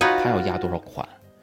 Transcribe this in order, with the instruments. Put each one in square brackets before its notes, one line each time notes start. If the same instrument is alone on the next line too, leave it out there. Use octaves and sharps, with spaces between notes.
[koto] D#4 B4 C#5 [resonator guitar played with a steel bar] F4 F#4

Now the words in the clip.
他要压多少款，